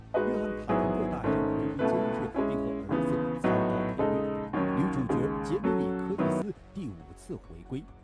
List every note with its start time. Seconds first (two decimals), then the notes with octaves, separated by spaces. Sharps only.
0.14 G#3 D#4 F#4 B4 D#5
0.69 G#2 F#3 B3 E4 G#4
1.24 G#2 D#3 A3 C#4
1.79 C#2 B2 A3 E4 B4
2.34 G#3 C#4 E4
2.89 D#2 C#3 E3 B3
3.44 A2 F#3 B3 D#4 F#4
3.98 C#3 G#3 D#4 A4
4.53 D#2 D#3 F#3 C#4
5.09 D#2 C#3 G#3
5.64 F#3 C#4 F#4 A4
6.18 D#3 F#3 B3 E4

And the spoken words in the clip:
约翰卡彭特大神回归监制，并和儿子操刀配乐。女主角杰米里柯蒂斯第五次回归。